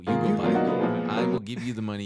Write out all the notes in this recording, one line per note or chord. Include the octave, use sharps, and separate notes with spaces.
G#2 D#3 A#3 F4 G#4
B2 F#3 A#3 D4 F4
D#4 F#4
B3
A#2 F3 G#3
B2 F#3 A#3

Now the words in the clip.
You go You- buy you them. go buy 'em. I will give you the money.